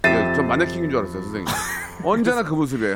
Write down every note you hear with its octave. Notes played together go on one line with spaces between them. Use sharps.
F2 G4 E5 A6 C7 D#7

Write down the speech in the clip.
예, 전 마네킹인 줄 알았어요, 선생님. 언제나 그 모습이에요.